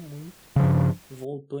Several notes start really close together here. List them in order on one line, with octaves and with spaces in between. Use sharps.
C#3 F3 G2